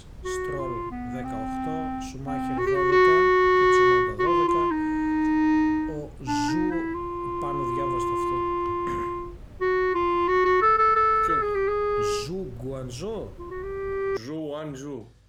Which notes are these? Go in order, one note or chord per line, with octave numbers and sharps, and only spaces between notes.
F#4
F4
B3
C4
C4
F#4
G4
F#4
F#4
F#4
F4
F4
D#4
D4
D#4
E4
F4
F#4
F4
F#4
F#4
A4
A4
A4
A4
G#4
G4
G#4
F4
F#4
G4